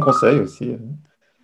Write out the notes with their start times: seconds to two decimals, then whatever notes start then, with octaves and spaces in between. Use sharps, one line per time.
0.02 D6
0.09 D#6
0.16 E6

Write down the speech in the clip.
conseil aussi.